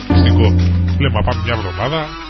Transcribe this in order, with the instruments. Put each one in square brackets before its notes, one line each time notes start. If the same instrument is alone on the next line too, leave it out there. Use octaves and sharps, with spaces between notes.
[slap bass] F2 D4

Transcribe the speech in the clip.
στην ΚΟ. Λέμε, πάμε μια εβδομάδα,